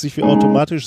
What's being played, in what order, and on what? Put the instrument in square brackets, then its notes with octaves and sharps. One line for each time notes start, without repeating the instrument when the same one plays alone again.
[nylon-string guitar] C#3 G#3 D#4 G#4